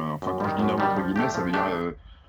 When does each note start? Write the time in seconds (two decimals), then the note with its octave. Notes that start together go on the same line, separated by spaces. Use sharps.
0.22 F#2
0.40 D#3 G3
0.59 F#2
0.78 D#3 G3
0.96 F3
1.16 A3 D4 G4
1.34 F3
1.53 A3 D4 G4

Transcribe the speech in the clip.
Enfin, quand je dis noble, entre guillemets, ça veut dire euh,